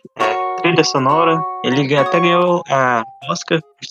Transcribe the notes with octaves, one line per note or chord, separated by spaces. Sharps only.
F#4 A#4 C#5 C#6
F#4 C#5
F#4 C#5 C#6
D#6
C#6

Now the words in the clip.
é, trilha sonora, ele até ganhou a Oscar,